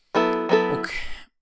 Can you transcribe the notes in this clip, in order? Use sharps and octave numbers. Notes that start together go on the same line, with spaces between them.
F#3 B3 E4 A4
F#3 B3 E4 A4